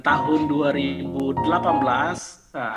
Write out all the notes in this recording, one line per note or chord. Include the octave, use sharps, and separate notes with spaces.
G#1 A#5
G#1
F2
F2
A#1 A#5
C#4 G#5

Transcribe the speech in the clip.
tahun 2018 uh,